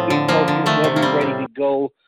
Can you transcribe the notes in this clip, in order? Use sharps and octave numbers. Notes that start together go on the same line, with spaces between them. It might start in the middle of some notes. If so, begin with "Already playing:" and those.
Already playing: A2 F3 C4
D3
F3 A#3
D3
D#3 A3
C3
A#3
G3 C4
A2